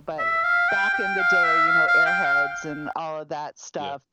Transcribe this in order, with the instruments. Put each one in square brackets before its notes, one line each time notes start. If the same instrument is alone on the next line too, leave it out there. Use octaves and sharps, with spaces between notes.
[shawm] E5
F5
G5
G5
F5
E5
F5
F5
G5
F5